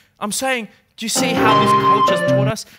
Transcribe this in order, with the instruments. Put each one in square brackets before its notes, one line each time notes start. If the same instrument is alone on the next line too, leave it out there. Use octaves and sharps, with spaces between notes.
[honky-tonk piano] F3 C4
[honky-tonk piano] D#2 B2 [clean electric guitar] C#4 G4 A#4
[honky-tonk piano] A#2 C#3 G#3 [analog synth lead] C6
[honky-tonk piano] F3 [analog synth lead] D5
[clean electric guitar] C3